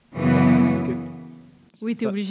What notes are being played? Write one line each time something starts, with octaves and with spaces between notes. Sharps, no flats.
F#2 C#3 E3 B3